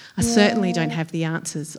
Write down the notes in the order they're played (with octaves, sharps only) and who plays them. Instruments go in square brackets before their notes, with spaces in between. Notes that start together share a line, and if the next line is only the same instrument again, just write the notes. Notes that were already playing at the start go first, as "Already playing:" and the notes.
[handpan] A#3